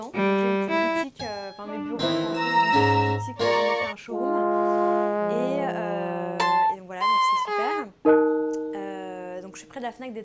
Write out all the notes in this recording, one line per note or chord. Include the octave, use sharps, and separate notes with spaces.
G3
E4
G#5
D4
D#3 E3 C4 E4
A#5 E6
G#2 C#4
A#3 F4 D5 G#5 A#5 C#6
G#3 F4
F3
A5 C6
C6
G#4
D#4 A#4 D#5 A5 F#6